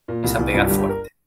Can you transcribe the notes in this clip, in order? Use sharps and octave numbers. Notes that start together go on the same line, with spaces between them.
A#2
C2
C2
G2 F4
G4
G1
G4
A#4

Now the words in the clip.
es a pegar fuerte.